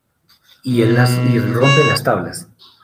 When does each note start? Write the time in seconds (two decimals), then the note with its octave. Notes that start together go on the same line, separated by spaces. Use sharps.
0.73 B2
1.63 C#5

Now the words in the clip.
y él las, rompe las tablas.